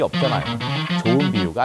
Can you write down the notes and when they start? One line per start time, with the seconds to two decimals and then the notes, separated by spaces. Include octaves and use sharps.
0.14 F3
0.22 D#3
0.30 C#3
0.46 A#2
0.61 B2
0.68 C#3
0.75 D#3
0.90 F3
1.06 F3
1.20 F#3
1.35 F#3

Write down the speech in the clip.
없잖아요. 좋은 비유가